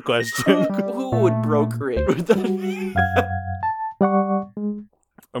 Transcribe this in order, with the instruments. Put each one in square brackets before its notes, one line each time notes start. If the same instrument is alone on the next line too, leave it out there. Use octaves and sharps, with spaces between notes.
[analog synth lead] A#6
D#5
G3
[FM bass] A#2 [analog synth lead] A3
[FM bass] D2 [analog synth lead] C5
[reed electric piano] G3 F#4
F#2 F5 F#5 G#6
A5
G3 D5 F#5 C#6
G#3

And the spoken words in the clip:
question. who would procreate with that? A